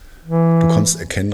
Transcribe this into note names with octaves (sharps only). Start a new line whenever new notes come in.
E3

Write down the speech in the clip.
du konntest erkennen,